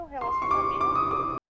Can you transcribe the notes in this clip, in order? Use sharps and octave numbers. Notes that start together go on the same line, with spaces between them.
C6
C#6
D6
D6
D#6
D6